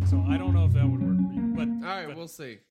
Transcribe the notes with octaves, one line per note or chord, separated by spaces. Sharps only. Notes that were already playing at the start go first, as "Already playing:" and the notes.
Already playing: F#2
C#4
C#4
F#2
B2
C#4
F#3
C#4
A#3
A#3